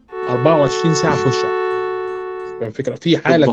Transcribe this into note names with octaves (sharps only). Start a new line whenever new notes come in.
F#4 A4